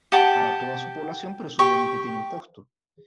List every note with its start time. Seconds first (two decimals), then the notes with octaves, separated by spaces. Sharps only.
0.12 G4 F#5 A5 D6
1.59 G4 C#6